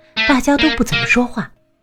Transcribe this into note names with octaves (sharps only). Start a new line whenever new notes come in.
A3
A#3
A#3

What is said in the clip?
大家都不怎么说话。